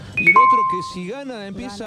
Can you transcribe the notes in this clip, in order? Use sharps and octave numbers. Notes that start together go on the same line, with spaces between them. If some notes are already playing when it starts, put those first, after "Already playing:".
D#7
C#7
C6